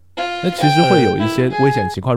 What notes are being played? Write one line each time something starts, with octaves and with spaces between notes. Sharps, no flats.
F4
G5
E4
G#4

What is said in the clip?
那其实会有一些危险情况。